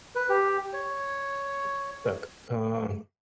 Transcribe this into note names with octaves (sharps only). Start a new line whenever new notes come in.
B4
G4
C#5